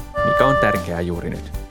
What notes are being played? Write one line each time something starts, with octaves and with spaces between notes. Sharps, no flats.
D5